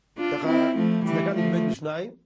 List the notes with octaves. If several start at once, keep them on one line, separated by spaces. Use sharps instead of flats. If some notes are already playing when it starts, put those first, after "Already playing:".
D4 F4
C4 E4
F3 A3
E3 G3
F3 A3